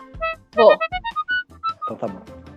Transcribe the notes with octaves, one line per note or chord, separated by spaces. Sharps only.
E5
D#5
D#5
E5
F#5
A#5
D#6
F#6
E6
D#6